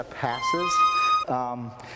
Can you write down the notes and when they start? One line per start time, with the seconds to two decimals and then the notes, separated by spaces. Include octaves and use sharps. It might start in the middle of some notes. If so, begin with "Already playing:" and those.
0.23 C6
0.56 D#6